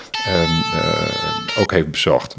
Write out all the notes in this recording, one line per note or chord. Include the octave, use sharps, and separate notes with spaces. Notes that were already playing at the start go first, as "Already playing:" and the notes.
A4
A#4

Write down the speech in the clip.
um, uh, ook heeft bezocht.